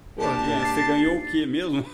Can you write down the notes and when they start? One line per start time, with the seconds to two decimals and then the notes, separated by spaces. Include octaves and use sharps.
0.19 A#3 D4 G4 A5
0.63 A6 C7